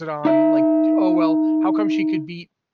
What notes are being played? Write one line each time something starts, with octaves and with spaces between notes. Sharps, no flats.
D#4 E5